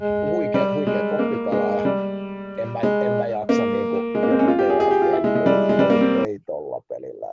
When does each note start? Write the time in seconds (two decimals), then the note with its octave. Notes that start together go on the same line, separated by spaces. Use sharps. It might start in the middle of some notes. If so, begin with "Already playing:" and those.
Already playing: G#3
0.54 G3
0.87 G#3
1.19 A#3
1.52 G#3
1.85 G3
2.83 G#3
3.49 A#3
4.15 G#3
4.23 A#3
4.31 C4
4.39 C#4
4.48 F4
4.59 G4
4.70 G#4
4.80 G#4
4.91 G4
5.02 F4
5.13 E4
5.24 G#3
5.35 G#3
5.46 G3
5.69 G#3
5.79 G3
5.90 A#3
6.01 C4